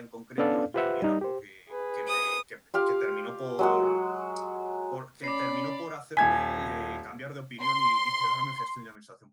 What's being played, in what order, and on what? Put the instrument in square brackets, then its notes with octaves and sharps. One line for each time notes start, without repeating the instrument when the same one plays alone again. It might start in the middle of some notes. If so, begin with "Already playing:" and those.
[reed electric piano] B3 C#4 D4 A4 D5 F5
F4 G4 B4 C5 E5 F#5
G3 D#4
G4 C5
[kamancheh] G#4 B4
[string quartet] D#6
[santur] F4 G4 F5
F#3 G#3 F#4
[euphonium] C#4 [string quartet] D5 B5 [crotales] D6 C7
[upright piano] D#1 G#6 B6 [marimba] G#5
[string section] C6